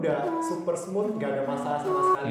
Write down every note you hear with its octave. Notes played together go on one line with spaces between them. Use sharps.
F#4
E4
B3
A3
B3
G4
F#4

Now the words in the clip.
udah super smooth, gak ada masalah sama sekali